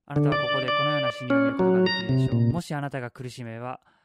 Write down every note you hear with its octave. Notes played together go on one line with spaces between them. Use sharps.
D3
D5
D5
C#4
F#3
A#5
C3
A#2